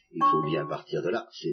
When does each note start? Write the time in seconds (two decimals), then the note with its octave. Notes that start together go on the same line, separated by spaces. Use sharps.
0.21 D4 C#6
0.43 F#4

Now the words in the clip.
Il faut bien partir de là.